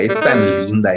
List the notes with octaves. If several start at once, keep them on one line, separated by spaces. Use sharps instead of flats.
G3
A3
D#4
B3
G3